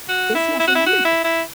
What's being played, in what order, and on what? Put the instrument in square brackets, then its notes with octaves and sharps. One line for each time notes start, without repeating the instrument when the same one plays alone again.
[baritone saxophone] F#4
E4
E4
F#4
E4
F#4
E4
E4